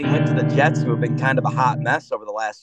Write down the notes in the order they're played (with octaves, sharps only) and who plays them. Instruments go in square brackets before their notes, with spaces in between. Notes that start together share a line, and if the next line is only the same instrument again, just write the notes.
[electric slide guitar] B2 D3 D#3 G3 A#3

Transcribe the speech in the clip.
he went to the Jets, who have been kind of a hot mess over the last